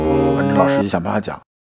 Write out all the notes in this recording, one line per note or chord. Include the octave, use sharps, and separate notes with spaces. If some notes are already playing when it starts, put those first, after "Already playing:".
Already playing: D#2
C#3
C#4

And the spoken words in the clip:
完，这老师就想办法讲，